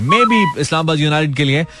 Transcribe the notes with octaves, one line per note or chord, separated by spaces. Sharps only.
C#6
E6
B5